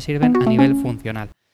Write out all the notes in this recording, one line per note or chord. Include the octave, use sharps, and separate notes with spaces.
B3
F#4
A3
C#4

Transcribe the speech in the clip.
sirven a nivel funcional.